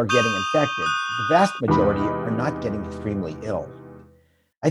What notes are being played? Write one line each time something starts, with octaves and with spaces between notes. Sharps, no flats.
C#6 D#6 G6 D#7 F7 G7
D#6 F#6
E2 C3 G#3 D#4 B5